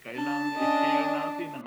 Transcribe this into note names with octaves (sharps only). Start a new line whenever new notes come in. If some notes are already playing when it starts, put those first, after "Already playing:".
D4 A5
C#4 D4 D#5